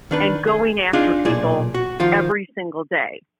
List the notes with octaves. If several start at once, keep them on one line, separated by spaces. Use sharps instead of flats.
D#3 D4 B4
G#4
D4 D#4 F4 G#4 D5
B1 A#2 G#4 D5
F#4
D#3 F3 F4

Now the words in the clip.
and going after people every single day.